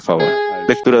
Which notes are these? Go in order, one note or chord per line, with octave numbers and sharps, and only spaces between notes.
G#4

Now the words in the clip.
favor. Lectura